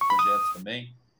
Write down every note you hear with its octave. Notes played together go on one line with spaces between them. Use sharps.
C#6
B5
D#6